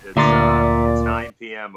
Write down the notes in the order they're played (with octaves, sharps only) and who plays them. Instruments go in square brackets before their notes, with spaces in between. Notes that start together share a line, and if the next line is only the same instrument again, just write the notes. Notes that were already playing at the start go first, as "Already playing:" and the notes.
[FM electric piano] D2 C6 A6 [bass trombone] A#2 [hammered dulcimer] D5 F#5 [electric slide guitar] E5 A#5